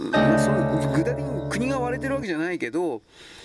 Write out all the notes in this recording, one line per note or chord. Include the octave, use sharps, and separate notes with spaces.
D2 C#3 D4 D#5 A5 G6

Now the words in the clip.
まあ、その具体的に国が割れてるわけじゃないけど、